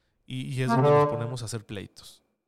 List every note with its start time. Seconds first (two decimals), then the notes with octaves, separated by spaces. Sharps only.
0.69 A#3
0.75 C3
0.81 D3